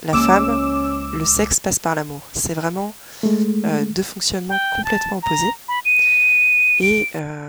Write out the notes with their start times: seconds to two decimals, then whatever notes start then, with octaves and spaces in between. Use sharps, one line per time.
0.13 C#2 F3 G#3 A#3 C#4 D6 E6 E7
3.23 G#3 A3
4.49 G5
4.84 A5
5.23 A#5
5.68 B5
5.85 D#7
6.82 D7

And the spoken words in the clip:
La femme, le sexe passe par l'amour. C'est vraiment deux fonctionnements complètement opposés. Et